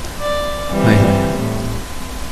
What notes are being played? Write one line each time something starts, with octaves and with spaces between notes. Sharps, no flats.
D5
E3 G3 C4
A2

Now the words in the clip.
はいはいはい。